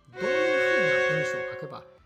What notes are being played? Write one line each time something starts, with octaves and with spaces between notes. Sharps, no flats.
F#4 C5 C#5